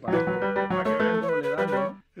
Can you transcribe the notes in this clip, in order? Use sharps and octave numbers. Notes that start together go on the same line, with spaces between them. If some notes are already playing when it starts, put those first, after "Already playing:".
F#3
E3 B4
F#3
G3
G3
F#3 C#5
A3 C#5
A3 B4
A4
C#5
B4
B4
G3 B4
B4
G3
C#5